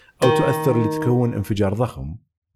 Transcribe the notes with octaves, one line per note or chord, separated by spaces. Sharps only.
D#3